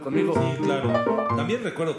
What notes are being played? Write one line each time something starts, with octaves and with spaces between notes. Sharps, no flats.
D#3 G3
C3 A#4
D#3 G3
A#2
D#5
D5
A3 C4 A#4
D5
D6
A#2 C6